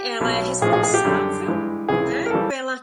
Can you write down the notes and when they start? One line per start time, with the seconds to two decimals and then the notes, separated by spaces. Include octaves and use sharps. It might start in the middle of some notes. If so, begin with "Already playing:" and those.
Already playing: G4
0.20 B1 B2 F#3
0.62 A#1 A2 F3 G#4
0.73 G#4
0.83 G#4
0.94 G4
1.05 F#2 D3 G3
1.47 G2 E3 G#3
1.89 C#2 C3 E3 G#4
2.26 A#4
2.30 C#3 E3 G3 A4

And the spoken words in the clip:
ela é responsável, né, pela